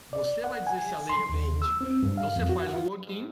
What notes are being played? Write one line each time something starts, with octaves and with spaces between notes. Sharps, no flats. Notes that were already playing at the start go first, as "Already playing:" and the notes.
D5
F#5
G#5
C6
D#2
E6
C4
G2
F5
F2
F#4
F4